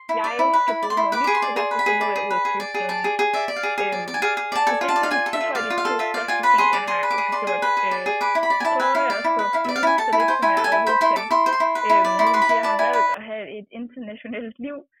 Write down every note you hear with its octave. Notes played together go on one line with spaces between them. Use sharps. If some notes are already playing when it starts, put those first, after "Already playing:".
Already playing: C6
E4
D5
E4
B4
E4 B5
D5
C6
E4
B4 D6
G#4 D6
C6
D5
G#4 C6
B4
B5
G#4
D5
G#4
B4
G#4
D5
G#4
D5 A5
G#4
G#4
D5 E5
D5
F5
G#4
G#4
D5
D5
G#5
G#4 F5
G#4
D5 A5
A4 G#5
F4
A5
D5
F5
F4 G#5
A4
E5
F4
D5 F5
F4
F5
A4
F4 E5
D5 F5
F4 G#5
B4 B5
G#4 C6
D5 D6
G#4 C6
B4
D6
G#4
D5 C6
G#4
B4
G#4
D5
G#4
B4 D6
E4
B5
D5
G#5
E4 A5
B4 G#5
E4 F5
D5
E4
B4
E4 F5
E5
D5
F5
E4 G#5
A4 A5
E4
G#5
C5
E4 G#5
A4
G#5
E4
C5 B5
E4 C6
A4 D6
E4 C6
C5
C6
E4
B4
E4
D5
E4 C6
D6
B4 C6
B5
E4
D5 A5
E4 G#5
B4